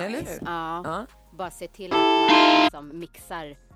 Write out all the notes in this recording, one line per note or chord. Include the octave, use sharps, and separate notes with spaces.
E4 G4 A4
D#4 E5 F5 C6